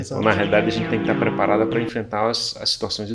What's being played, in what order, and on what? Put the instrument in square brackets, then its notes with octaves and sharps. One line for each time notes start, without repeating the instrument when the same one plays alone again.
[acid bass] E3 [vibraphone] E4 A#4 F5
[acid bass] F3
E3
F3
F3
[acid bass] E3 [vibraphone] G3 C#4 E4 G4
[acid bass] E3
C#3
[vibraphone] C4 E4 A#4
[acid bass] C3